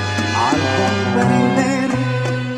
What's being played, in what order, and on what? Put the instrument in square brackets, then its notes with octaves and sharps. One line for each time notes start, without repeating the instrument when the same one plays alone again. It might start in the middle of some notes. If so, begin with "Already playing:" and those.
[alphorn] C3
[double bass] G2 G3 [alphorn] B2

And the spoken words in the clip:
al comprender